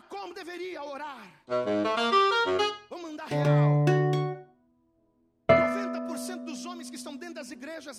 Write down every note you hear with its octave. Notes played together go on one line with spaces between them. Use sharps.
B2
G#2
A3
A#3
G4
A#4
F#2
G#4
D3
D3
F#4
C#6
B3 D5 E5 C7